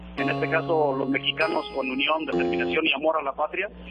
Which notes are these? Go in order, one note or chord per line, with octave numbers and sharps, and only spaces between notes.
C#3
G#4
F2